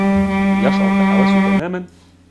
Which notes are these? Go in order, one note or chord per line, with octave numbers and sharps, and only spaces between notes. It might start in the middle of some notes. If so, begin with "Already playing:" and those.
Already playing: G3
G3